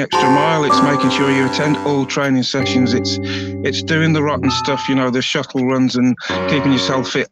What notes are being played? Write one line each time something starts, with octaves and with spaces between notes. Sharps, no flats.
G#2 F#4 A5 C6
G2 C4 D5 D6
G2
G2 C#4 G4 C7
F2 B2
A5 D#6 E6
F#2 F#3 C#4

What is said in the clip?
extra mile. It's making sure you attend all training sessions. It's it's doing the rotten stuff, you know, the shuttle runs and keeping yourself fit